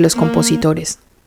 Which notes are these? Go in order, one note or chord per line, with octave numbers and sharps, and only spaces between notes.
A#3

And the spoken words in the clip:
los Compositores